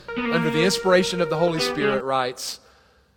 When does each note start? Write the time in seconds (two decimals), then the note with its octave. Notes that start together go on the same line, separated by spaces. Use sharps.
0.08 A#4
0.18 B3
0.25 A#3
1.48 E4
1.59 B3 G4
1.81 G#3